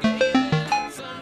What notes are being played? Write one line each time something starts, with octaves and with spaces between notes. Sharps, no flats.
A3
C5
C4
D#3
G#5